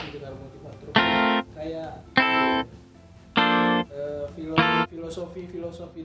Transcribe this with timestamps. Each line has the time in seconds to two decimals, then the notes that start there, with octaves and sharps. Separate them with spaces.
0.96 A3 C4 F4 A#4
2.17 C4 E4 A4
3.37 F3 A#3 D4 A4 C5
4.58 E3 A#3 F4 A4